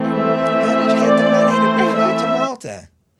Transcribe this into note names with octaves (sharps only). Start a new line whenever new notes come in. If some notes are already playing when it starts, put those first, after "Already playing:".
Already playing: E3 A3 C4
E5
D5
C5
E5